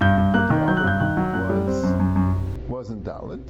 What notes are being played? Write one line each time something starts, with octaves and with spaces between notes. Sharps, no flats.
G2 G6
G2
A#3 F#6
D#3
F#3 G6
F#6
G2 G6
D#3 F#6
F#3
F#2 F#6
G3
C4
F#2
F#2
F#2